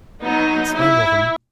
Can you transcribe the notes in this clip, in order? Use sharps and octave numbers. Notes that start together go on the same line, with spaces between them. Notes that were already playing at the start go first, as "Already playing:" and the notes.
F#3 B3 D#4
E4